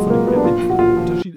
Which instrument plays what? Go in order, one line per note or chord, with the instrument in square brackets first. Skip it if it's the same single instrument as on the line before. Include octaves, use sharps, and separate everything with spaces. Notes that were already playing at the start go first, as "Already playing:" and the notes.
Already playing: [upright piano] A#2 F#3 G#3
A#2 A#3
F#3 B3
D4
A#2 F4
F3
F#4
A#2 F4
F3